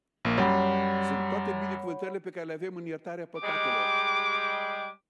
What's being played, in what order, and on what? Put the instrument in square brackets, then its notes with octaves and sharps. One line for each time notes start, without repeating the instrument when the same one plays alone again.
[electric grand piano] A#1 A#3
[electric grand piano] F#2 G3 [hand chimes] C#5 F#5 B5
[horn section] G3 G#3 G5 [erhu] D6